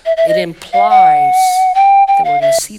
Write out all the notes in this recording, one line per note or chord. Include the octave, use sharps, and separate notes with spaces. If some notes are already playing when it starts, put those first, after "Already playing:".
E5
E5
D#5
F5
F#5
G5
G5
F5
E5